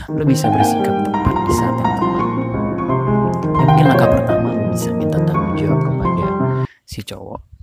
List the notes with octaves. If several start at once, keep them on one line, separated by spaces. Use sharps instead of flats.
D#3
C4
G#2 G5
G#5
A#3 G5
G3
G#2
C2 A#5
C6
F3 A#5
A#2 C6
A#5
C4
C2 A#5
F3 C6
A#2 C#6
C4
C#2
F3
C#6
C3 C6
G#3
F2
D#3
C6
C3 A#5
G5
F2
C5
A#2 C#5
D#5
C4
F3 D#5
A#2
F2
A#3
D#3
F2
C#2 C#6
D#3
C3
G3
F2 C6
G3
C3